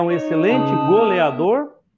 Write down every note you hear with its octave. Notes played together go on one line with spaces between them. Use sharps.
D#4 C#5
C#3 B4 A5 D#6
A#3 B3 E5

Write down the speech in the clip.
um excelente goleador,